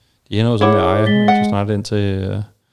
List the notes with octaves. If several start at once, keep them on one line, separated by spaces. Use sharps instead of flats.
E4 G#4 C#5 F#5 D6
G#3 A6 B6 G7
F#5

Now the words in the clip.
de ender jo så med at eje Manchester United indtil, øh,